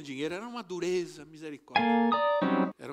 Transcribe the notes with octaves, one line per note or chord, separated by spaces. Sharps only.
A#3 A4 F5 G#5
D5 A#5 D#6
F#3 G3 C4 C#4 D#4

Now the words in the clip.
dinheiro, era uma dureza, misericórdia. Era